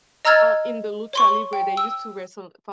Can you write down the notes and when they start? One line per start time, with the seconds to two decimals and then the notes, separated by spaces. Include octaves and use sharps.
0.25 D#5 A#5 E6 F6 G#6 A6
1.13 C#5 C6 C#6
1.53 G5
1.77 E6